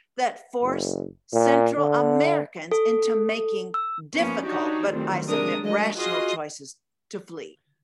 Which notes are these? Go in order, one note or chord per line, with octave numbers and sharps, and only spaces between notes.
F#1
A#2
D3
A4
E6
F3 A#3 B3 C#4
D4 D#4 F#4 G4 C#5
D2 A#2 D#3 F#3 G3 C4
C3 G#3 D4 A#4 D#6
F#3 G#3 A3 D#5
F4 F#4 G#4 D#5 C6 D#6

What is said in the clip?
that force Central Americans into making difficult, but I submit rational choices to flee.